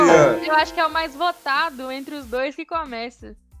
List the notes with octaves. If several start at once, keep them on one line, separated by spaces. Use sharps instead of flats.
E4 F4 A#4 C5 G#5